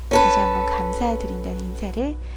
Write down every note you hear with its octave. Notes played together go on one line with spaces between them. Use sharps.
C#4 A4 B4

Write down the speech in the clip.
다시 한번 감사드린다는 인사를